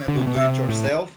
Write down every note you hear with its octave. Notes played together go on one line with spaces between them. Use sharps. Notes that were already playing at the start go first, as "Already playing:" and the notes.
D3
C3
B2
C3 E5
A2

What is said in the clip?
né? Do do it yourself.